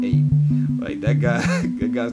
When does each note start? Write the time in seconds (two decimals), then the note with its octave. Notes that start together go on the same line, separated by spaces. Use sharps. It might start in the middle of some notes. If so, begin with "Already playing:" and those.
Already playing: B3
0.13 D3
0.32 D3
0.50 B3
0.69 B3
0.88 D4
1.07 D3
1.25 F3
1.45 F3
1.63 B3
1.82 B3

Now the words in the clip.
eight? Like that guy, that guy's